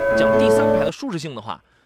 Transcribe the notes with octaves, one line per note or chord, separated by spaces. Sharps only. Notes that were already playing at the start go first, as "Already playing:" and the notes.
Already playing: C#3 E4
A2
A3
D4